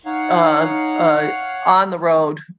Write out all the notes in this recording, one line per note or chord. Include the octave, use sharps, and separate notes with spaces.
D#4 C#5 F5 F#5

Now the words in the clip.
uh, uh on the road